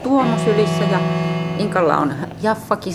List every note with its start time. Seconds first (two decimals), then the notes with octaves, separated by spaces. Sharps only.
0.18 E3 F#3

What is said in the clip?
Tuomo sylissä ja Inkalla on Jaffakin